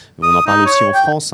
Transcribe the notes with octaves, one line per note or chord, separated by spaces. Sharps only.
D#6
D#4
C#5
G5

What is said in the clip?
on en parle aussi en France.